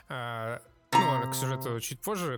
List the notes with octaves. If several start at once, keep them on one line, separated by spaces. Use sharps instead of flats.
C3 A#5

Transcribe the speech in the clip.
А, Ну ладно, к сюжету чуть позже.